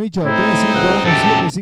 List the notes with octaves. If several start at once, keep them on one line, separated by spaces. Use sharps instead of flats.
A2 C4 D#4 E4
C#2 F#5
C#2 F#2 G4 A4 A5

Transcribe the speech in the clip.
bicho, 3517,